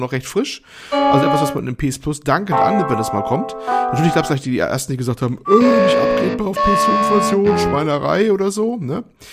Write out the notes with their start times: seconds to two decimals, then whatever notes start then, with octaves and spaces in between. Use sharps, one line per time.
0.92 C#4 G#4 D5
2.52 A3 C4 C5 E5
3.67 B3 G4
5.47 D6
5.62 B3 A4 C#5
6.57 A3 D5 C#6
7.46 F2 G#4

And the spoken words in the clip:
noch recht frisch. Also etwas, was man im PS Plus dankend annimmt, wenn das mal kommt. Natürlich gab es vielleicht die ersten, die gesagt haben, äh, nicht upgradebar auf PS5 Version, Schweinerei oder so, ne?